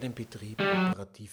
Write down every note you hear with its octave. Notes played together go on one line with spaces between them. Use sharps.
G3
F#3